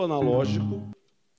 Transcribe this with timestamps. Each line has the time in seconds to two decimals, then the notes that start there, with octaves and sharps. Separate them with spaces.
0.22 D3
0.33 C3
0.43 G#2